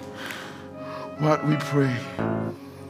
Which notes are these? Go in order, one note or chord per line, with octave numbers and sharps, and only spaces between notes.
D#5
C#4 E5
D5
A1 A2 F4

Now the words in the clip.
what we pray,